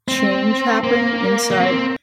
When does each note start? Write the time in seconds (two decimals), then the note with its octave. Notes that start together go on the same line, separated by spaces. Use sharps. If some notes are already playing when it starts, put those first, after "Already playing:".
0.08 C4
0.84 A#3
1.51 A#3
1.60 C4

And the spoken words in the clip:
change happen inside